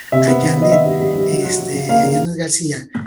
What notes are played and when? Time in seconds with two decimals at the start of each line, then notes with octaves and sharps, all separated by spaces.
0.12 C3 E5
0.28 B3
0.43 D#3
0.57 B3 D#5
0.72 D#3 E5
0.86 G3
1.00 G3
1.15 G3
1.31 F#3
1.44 F#3
1.60 F#3
1.74 C#3
1.89 A#3 F5
2.03 C#3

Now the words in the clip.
a Janet, este, a Janet García,